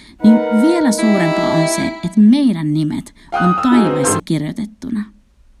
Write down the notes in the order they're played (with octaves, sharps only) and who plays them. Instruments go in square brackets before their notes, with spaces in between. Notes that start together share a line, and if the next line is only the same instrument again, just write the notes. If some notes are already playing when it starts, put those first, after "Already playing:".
[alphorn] D#4 [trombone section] A#4 [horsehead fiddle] B4 F#5
[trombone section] A#3 G4 [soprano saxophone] E4 [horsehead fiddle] E5
[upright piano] F5 G5 D#6 F#6
D#6
E6
F3 D#4 F#4 G#4
B3 C4
G#1 G#2 D3 C6 E6 G6